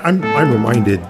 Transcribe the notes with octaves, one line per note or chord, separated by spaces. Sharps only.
A2 A4
G#2
G#2
A2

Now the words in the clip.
I'm I'm reminded